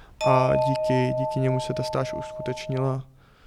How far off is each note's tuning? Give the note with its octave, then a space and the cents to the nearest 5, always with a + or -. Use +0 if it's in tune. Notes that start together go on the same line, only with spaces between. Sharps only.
D#5 +0 A5 +0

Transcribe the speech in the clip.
a díky, díky němu se ta stáž uskutečnila